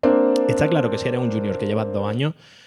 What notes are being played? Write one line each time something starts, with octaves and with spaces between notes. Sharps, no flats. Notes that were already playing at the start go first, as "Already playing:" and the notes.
A#3 C4 D4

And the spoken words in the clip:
está claro que si eres un junior que llevas dos años,